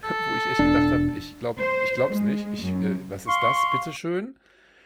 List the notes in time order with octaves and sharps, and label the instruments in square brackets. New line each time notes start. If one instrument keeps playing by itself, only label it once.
[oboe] A4
[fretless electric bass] E1 D4
[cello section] C5
G#3
F#2
[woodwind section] F5 C6 C#6